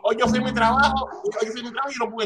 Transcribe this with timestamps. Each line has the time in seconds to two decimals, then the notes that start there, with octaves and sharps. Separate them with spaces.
0.25 C#2 A3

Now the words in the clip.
Hoy yo fui a mi trabajo, hoy yo fui a mi trabajo y no pude